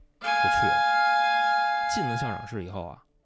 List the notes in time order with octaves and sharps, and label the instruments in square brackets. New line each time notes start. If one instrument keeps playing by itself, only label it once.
[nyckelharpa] F5 G#5